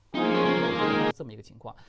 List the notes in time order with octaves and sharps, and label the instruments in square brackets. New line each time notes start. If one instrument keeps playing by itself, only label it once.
[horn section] F3 G#3 F4 G#4 [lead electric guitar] D#4
[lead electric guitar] A#3
C#4
A#3
[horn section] D#3 G#3 D#4 G#4